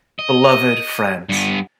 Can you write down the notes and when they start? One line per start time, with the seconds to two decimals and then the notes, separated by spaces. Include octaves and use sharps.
0.19 D#5
1.29 G2 B3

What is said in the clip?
beloved friends,